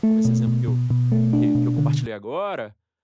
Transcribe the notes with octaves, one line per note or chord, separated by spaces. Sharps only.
A3
B2
B2
B2
B2
A3
D4
B2
D3